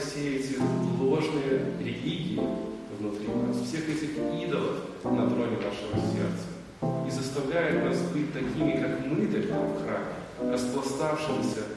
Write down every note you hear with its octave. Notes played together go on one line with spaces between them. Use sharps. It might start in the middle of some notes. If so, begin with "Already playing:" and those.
C3 F3 G#3
C#3 F3 A3 D4
A3 C4 E4 G4
B2 G3 A#3
A#3 D4 F4
B2 G3 C4 D#4 F#4
A2 F3 G#3 C#4
C3 E3 A3 C4
F3 A#3 D4 F4 A#4
A3 C4 E4
E3 A3 D4 G4
B3 D4 F#4 B4 D#5
B2 G#3 C4 D#4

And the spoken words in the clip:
все эти ложные религии внутри нас, всех этих идолов на троне нашего сердца и заставляет нас быть такими, как мы там в храме, распластавшимся